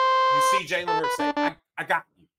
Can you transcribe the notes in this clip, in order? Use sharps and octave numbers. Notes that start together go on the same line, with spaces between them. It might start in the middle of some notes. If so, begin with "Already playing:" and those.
Already playing: C5
A4
B4
D4
D4